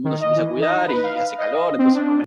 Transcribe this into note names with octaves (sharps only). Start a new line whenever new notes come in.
D#3
D#5
E3
D#4
B4
F5
D#5
C4
D4